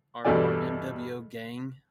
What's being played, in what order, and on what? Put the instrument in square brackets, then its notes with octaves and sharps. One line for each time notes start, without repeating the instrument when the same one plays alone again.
[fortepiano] E2 G2 B2 A4 D5 G#5